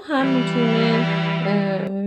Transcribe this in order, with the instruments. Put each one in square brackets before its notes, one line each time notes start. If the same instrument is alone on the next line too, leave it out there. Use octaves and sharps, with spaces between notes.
[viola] E3 G3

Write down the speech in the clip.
هم می‌تونه